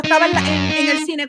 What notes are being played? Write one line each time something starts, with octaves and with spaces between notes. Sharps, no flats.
D#4
F#2
D#4